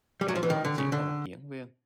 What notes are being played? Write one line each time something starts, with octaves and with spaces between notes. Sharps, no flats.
G3
F#3
F3
E3
D#3
D3
C#3
D3